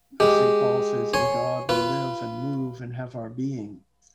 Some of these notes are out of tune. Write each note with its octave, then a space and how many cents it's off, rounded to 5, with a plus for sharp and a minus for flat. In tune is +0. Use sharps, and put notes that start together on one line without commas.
G#3 +0 G4 +0
C#5 -5 G#5 +0 C6 +0
F4 -25 B4 +0